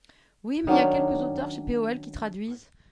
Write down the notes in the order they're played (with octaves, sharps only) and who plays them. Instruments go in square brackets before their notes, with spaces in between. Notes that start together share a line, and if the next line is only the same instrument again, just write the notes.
[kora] D#3 F#3 C#4 D4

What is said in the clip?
Oui, mais il y a quelques auteurs chez POL qui traduisent.